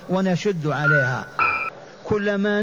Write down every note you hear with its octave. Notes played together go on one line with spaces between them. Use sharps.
F6 F#6
E6 D7 D#7